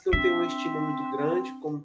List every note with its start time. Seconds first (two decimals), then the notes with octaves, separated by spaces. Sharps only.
0.13 C4 D4 E5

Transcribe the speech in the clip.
que eu tenho uma estima muito grande, como